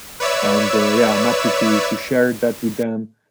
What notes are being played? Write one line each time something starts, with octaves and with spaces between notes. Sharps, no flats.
B4 C#5 D5 E5 E6